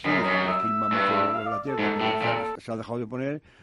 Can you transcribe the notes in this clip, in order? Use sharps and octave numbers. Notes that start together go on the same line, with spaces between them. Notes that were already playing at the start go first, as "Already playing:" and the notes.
F#2 D#5
F#2
E5
G2
F5
D5
A4
G#2 A4
A2
A#2